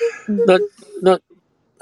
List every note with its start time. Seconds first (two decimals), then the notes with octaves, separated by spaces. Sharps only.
0.01 A#4
0.38 A#4
0.58 G#4